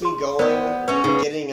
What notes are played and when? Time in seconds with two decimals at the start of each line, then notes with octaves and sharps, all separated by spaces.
0.02 G#4 C6
0.39 B3 G4 A#4 C5 D5
0.88 C#4 B4 C#5 E5
1.04 C#3 D#4 B4